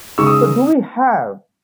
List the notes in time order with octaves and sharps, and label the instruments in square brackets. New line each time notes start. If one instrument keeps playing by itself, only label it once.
[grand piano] C#3 G#3 D#4 C#6 E6
D#6